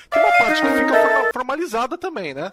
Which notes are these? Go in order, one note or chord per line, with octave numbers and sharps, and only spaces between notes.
D5 E5 F5
D#7
D#4
C4 C#4 A#4
A4 A#4 D#5 E5